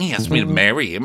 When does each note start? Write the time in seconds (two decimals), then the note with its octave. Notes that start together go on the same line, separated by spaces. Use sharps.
0.19 A2
0.25 E2
0.31 D#3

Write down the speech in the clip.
He asked me to marry him.